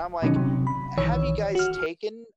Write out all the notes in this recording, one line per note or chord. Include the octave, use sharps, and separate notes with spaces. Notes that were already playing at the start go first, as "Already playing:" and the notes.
B2 D3 D#3 F#3 C#4 D#4
C3 F#3
B5
B1 D#3 E3 C#5 E6
F#4 F6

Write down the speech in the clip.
I'm like, have you guys taken